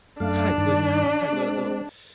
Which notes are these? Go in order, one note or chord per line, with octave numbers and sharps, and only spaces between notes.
F#2 A3 D4 D5 F5
G2 D#3
G#3 C4